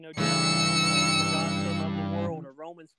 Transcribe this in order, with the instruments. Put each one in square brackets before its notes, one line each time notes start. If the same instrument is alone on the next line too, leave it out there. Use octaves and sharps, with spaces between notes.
[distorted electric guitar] G2 [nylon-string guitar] C#3 E3 A3 [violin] E6 C#7